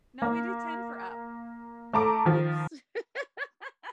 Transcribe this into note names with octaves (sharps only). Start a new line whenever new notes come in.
A#3
A3 A5 A#5 D6
D#3 F3